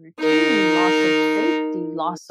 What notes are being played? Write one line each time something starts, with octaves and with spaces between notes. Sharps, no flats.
D#4 A#4